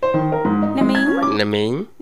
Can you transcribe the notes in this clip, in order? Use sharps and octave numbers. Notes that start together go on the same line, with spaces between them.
C5
D#3
A#4
G#2
D#4
G#3
G#6
C#4
D6